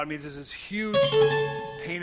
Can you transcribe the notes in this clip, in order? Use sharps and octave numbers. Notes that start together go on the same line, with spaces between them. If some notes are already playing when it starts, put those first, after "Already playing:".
C#5
C6
A4
G#5
A5